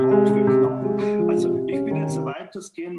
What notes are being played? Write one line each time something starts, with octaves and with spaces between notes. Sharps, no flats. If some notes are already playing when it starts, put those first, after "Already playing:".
Already playing: C3
G#3
C3
C3
C3
G#3
G#3
F3
C3
C3
C#4
D#3
C3